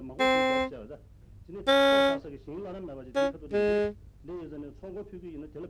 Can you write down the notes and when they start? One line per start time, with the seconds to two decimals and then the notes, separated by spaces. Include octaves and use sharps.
0.19 C4
1.67 C#4
3.16 C#4
3.53 G#3